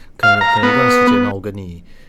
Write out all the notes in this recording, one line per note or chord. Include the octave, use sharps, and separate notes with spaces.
F5
A#5
B3